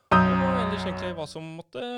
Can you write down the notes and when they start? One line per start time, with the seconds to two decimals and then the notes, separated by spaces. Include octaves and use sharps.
0.11 B1 F#2 A#5 D#6 E6 G6